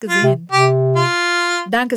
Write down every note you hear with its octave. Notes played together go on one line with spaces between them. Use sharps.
F4
C3
C3 G4
F4